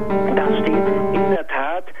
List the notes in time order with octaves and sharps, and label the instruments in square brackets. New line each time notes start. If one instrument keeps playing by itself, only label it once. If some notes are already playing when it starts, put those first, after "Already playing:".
Already playing: [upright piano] G#3 A3
G3
G3
A3
G#3
G3
G#3
G3
G3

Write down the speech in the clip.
da steht in der Tat